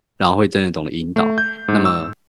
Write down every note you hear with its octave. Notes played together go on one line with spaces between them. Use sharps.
A3
G6
G#2
E6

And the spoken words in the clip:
然后会真的懂得引导，那么